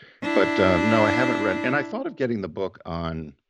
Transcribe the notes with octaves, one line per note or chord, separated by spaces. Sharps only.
D4 E4